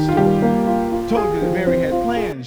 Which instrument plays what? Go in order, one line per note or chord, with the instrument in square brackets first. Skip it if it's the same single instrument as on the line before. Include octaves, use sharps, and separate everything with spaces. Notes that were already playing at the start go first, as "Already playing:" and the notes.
Already playing: [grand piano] D#3 [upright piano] G4
[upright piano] F4
[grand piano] G3 [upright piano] G4
[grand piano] A#3
F4
F4
G#4
F3
C4
F4
G#4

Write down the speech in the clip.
story. Told you that Mary had plans,